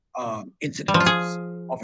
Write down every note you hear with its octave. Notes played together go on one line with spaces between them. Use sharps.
G3
F3
F4
G#4